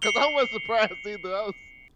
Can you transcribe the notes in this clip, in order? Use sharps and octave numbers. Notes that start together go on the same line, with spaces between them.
C7 C#7 F7 G7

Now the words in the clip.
because i wasn't surprised either i was